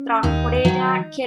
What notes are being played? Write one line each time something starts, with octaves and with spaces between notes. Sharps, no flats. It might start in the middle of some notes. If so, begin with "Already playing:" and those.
Already playing: C#4
D#2 D#4
D#3 F#3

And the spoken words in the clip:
trabajan por ella, que